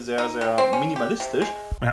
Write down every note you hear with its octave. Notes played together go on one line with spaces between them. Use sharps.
D#4
D#3
C4
C#4
G4
C3
G#3